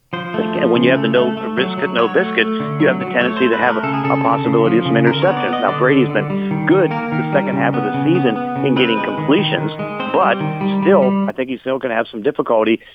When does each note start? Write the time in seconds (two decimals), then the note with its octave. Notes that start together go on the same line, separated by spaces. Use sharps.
0.13 F3 C5
0.34 A3
0.55 F3
0.75 C#3
0.95 A3
1.17 A3
1.37 A3
1.58 F#3
1.78 F#3
1.98 F#3 C#5
2.19 A3
2.39 A3
2.60 D3
2.80 F#3
3.01 F#3
3.21 A3 C#5
3.37 C5
3.42 A3
3.53 B4
3.63 A3 A#4
3.83 C#3 A4
3.94 G#4
4.04 C#3 A4
4.25 C#3
4.45 C#3
4.65 F3
4.86 C#3
5.07 D3 A#4
5.22 C#5
5.27 B3
5.37 D5
5.48 B3 D#5
5.67 D3 D5
5.89 D3
6.09 D3
6.30 G3
6.51 D#3
6.71 D#3
6.91 A#3 A#4
7.12 D#3
7.33 G3
7.52 C#3
7.74 B3
7.94 C#3
8.15 B3
8.36 B3
8.56 C#3
8.76 C4 B4
8.97 G#3
9.18 D#3
9.38 D#3
9.58 D#3
9.79 G#3
10.00 C4 C5
10.21 G3
10.40 D#3
10.61 G3
10.82 G3
11.02 G3